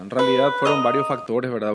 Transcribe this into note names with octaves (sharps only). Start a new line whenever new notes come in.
B4
D#5 A#5 D#6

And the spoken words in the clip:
En realidad fueron varios factores, ¿verdad?